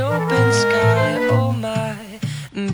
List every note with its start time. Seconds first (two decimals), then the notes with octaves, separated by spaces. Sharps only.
0.09 E3 A#4
0.19 A4
0.27 B3 A#4
0.45 G#3
0.63 G#2
0.81 E3
0.97 D4 C5
1.16 A#3 B4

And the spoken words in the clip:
open sky? Oh my, Mm,